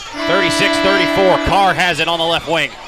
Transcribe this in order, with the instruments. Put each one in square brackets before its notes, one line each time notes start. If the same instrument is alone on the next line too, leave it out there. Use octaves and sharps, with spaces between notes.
[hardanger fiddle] D4 E4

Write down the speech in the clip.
36 34. Carr has it on the left wing.